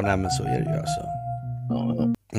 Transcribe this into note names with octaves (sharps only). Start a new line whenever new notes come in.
D2 F5
F#5
C3
F#5
D#3
E5
C2 F5
B2
B2
A#3
A#3